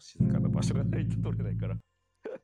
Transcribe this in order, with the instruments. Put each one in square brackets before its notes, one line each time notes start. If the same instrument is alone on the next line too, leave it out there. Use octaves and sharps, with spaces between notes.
[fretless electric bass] A1 C3 F3 G#3